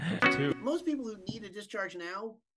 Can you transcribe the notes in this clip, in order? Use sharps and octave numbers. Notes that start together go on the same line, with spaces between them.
B3 C#4 F#4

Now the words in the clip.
Two. Most people who need a discharge now